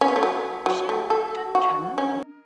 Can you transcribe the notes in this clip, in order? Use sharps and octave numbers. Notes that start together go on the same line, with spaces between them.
C#4
B3
A3
F#3
F#3
A3
A4
F#4
C#4